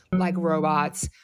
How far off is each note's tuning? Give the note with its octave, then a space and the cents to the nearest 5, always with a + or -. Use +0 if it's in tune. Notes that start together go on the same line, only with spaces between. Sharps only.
F#3 -5